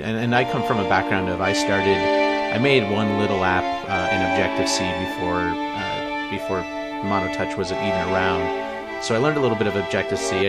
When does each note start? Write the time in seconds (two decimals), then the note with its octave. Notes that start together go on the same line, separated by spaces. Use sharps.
0.18 A#3 D4 F4 F5
1.42 A3 D4 G4 D5
1.74 D5
2.66 C#4 F4 A4
3.28 E5
3.60 F5
3.91 A3 C#4 E4 G4 G5
4.52 A5
5.15 D4 A4
5.77 F5
6.08 D5
6.39 D4 A4 E5
7.01 E5
7.63 A3 C#4 G4 E5
8.87 A3 E4 G4 E5
9.49 E5
10.12 A#3 C#4 G4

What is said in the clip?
And, and, I come from a background of I started, I made one little app uh, in Objective C before uh, before MonoTouch was even around. So I learned a little bit of Objective C.